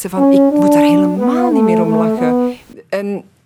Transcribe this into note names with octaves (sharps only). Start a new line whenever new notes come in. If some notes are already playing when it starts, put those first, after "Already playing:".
C#4
D4
B3
A3
A3
B3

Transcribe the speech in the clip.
ze van, ik moet daar helemaal niet meer om lachen. En